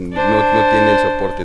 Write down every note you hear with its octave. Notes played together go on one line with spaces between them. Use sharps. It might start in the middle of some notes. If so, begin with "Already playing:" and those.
D4 C5